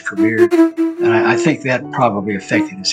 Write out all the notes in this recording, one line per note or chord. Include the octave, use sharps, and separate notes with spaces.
E4
F4
F4
E4
E4
F4
D#4